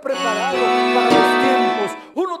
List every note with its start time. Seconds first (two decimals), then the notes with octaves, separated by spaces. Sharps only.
0.12 F#3 C#4 F#4 F#6
0.53 A3 B3 E4 F#4 D6 E6
1.10 D#4 D5 F5